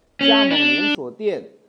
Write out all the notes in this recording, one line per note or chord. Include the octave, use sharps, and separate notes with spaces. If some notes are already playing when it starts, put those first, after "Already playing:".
C#4
D4